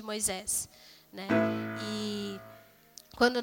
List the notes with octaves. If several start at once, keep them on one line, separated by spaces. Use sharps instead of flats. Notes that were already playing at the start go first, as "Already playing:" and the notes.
A1 A2 B4 E5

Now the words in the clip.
Moisés. Né? E quando